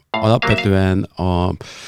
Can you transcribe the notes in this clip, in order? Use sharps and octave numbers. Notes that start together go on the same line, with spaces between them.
A2 F5
F#3 A#3 F5
E5
F5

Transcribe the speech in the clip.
alapvetően a,